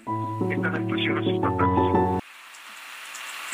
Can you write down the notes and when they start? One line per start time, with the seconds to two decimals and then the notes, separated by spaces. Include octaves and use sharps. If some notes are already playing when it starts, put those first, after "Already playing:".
0.07 A2 B5
0.24 A2
0.41 F#3
0.57 F#3
0.75 A2
0.91 A2
1.09 F#3
1.26 F#3
1.43 F#2 A5
1.60 F#2 B5
1.77 F#3 A5
1.94 F#3 A5